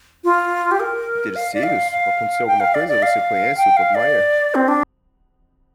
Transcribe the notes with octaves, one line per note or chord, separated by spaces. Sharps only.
F4
G4
A#4
F5
D5
F5
F5
G5
F5
D5
D5
F5
G5
F5
D5
C4
D4